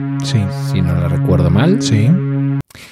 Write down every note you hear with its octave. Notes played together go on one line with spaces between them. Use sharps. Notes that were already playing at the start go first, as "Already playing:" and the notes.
Already playing: C#3
C#3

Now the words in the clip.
Sí, si no la recuerdo mal. sí.